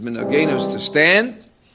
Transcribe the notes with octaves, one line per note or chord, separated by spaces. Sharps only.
C3 E3 G3 G#3 C4 G4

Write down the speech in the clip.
Minagenu is to stand,